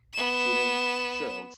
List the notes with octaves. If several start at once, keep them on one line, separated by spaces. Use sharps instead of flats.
B3 E7